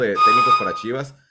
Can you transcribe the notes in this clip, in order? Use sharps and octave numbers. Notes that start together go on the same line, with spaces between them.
D#6